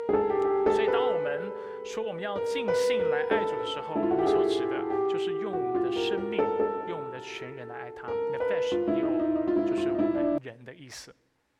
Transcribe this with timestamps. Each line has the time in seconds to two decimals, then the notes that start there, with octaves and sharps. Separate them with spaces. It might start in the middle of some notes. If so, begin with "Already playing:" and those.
Already playing: A#4
0.09 G#4
0.13 A4
0.30 G4
0.45 G4
0.66 A4
0.88 B4
2.36 A#4
2.68 B4
2.99 A#4
3.31 A4
3.96 E4
4.03 F4
4.10 F#4
4.18 G4
4.27 G#4
4.90 G4
5.53 F#4
5.75 F4
5.96 A#4
6.18 A#4
6.39 A4
6.60 A4
8.08 A#4
8.40 B4
8.72 F4
8.88 E4
9.03 D#4
9.20 D#4
9.36 D#4
9.48 F4
9.56 E4
9.78 F4
9.95 D#4
9.99 E4
10.15 D4